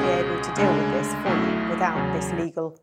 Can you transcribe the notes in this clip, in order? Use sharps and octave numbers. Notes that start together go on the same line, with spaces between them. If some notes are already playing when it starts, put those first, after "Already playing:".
Already playing: C#2 B2 G#3 C#4 G#4
D2 C#3 G#3 D4
B1 B2 A3 E4
E2 C#3 F#3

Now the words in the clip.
be able to deal with this for you without this legal